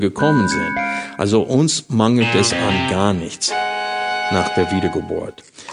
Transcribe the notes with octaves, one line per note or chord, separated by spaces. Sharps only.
G#3 C#4 B5 F#6 G6
G#6 C#7
F5 C7 D7
A#2
F2
C3
G#3 F#5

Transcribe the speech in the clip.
gekommen sind. Also uns mangelt es an gar nichts nach der Wiedergeburt.